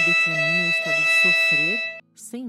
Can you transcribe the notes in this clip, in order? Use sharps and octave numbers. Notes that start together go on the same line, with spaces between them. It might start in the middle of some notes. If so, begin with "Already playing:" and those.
Already playing: E5
E5
E5